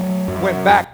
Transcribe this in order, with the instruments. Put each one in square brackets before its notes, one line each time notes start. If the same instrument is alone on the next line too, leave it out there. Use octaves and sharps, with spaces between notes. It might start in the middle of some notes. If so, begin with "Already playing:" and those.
Already playing: [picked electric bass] F#3 A3
F#2